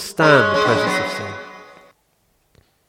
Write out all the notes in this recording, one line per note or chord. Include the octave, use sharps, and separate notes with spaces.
G#3 C#4
G#3 C#4
B3 E4
G#3 C#4
F#3 B3